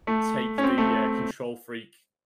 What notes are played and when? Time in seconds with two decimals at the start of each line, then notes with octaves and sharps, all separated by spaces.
0.07 A3
0.58 C#4
0.64 C4
0.78 A3